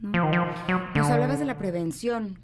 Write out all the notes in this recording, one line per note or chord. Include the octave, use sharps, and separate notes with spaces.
F3
D#3
F3
F#3
D3